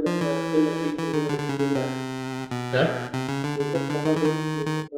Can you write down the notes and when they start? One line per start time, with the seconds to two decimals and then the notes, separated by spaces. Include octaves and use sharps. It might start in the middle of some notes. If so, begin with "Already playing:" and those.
0.06 F3
0.21 E3
0.98 E3
1.14 D#3
1.29 D3
1.39 D3
1.49 C#3
1.60 C#3
1.75 C3
2.51 B2
3.13 C3
3.29 C#3
3.44 D3
3.59 D3
3.75 C#3
3.90 D3
4.05 D#3
4.16 E3
4.25 D#3
4.67 D#3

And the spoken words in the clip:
قلة بلوغه بالماء. ها؟ من فقه الرجل من فقه